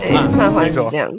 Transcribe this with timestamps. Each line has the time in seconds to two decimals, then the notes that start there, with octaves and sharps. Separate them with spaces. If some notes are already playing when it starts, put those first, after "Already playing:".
0.10 C#2 C3 D#3 C#4
0.21 C#4
0.33 C#4
0.44 D#4
0.56 D#3